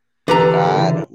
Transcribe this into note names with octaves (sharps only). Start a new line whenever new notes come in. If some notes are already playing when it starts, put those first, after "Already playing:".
D3 E3 G4 A4 B4 A#5
C#3 E3 E4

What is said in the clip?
Claro.